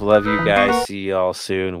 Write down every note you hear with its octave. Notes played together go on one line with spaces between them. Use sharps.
D#6 F#6
D#4 B4 E6
E3
B3 D#5 C#6 C7 C#7 D#7
A#3 A#4 B4 F#5 C#6 F#6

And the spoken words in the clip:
Love you guys. See y'all soon.